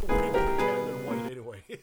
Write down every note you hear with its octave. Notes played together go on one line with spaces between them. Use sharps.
G#2 E3 A#3 G#4 B4
G4 A#4
B2 G3 B3 G#4 B4
A#2 A#3